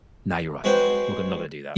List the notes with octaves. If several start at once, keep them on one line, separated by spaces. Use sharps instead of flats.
G#3 C4 F#4 B4 C#5 G5